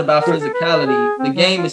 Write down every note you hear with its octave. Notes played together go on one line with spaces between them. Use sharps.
A#4
A4
B4
B4
G#4
C4
F#3
F4